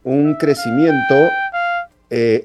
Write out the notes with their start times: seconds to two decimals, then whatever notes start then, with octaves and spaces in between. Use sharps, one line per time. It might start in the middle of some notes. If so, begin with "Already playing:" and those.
0.24 E5
0.57 F5
0.88 G5
1.53 F5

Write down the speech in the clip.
un crecimiento eh,